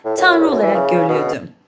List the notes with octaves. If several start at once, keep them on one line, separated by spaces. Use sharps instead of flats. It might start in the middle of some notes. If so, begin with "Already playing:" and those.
A2
F#2
F#2
E2
F#2
E3
C#3
B2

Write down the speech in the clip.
tanrı olarak görülüyordu.